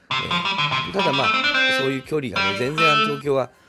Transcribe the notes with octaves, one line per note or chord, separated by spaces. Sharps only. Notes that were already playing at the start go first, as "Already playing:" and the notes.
C3
F3
G3
D3
C3
G3
G3
A3
C4
D4
C4
G3
A3